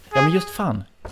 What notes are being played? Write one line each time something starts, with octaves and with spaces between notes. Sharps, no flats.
G#4